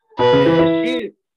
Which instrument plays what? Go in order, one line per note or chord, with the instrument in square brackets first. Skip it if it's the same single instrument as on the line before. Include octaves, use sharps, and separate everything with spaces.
[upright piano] B2 [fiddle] B4
[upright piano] C#3
E3
E4